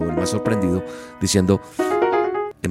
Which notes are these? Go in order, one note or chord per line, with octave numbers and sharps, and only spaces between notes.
D#4
F4
B3 D#4
B3 D#4
D#4 F#4
F4 G#4
F#4 A#4
F4 G#4
F#4
G#4